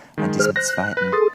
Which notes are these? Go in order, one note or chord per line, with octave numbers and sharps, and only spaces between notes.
D#3 G#3
G#4 C5 F6
C5 F#6 A#6
B4
G#4 A4 C6 D#6 A6